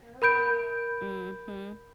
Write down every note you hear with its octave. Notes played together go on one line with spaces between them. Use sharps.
A#4 B5 G6 D7